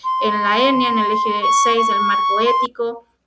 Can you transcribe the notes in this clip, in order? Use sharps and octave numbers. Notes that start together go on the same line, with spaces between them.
C6
C#6
C#6
C6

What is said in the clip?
en la ENIA, en el eje 6 del marco ético.